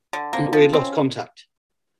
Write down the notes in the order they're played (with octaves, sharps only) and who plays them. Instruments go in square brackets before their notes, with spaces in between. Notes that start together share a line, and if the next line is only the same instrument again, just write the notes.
[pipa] D3
[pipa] A#3 [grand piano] C4
[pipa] F3
[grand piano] C4
[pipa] C4 [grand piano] C#4